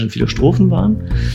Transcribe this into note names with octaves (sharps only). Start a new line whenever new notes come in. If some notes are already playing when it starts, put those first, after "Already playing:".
D1
E2 B2
F2
A#1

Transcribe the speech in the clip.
schön viele Strophen waren.